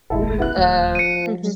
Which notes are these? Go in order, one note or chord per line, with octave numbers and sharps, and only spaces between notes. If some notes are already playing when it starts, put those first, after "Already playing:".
F1 A#1 D#2 G#3 E4 A4
B3 E4 F#6
D1 D#2 A3 F#6
C#7 D#7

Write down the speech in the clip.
Mm. ehm, di, Mhm.